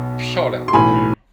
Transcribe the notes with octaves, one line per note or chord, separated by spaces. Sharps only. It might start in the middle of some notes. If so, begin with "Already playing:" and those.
Already playing: B1 B2 B3
C6
B1 A2 E3 A3 G#5 B5